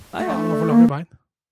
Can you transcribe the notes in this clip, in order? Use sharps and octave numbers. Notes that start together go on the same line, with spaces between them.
A3
A#3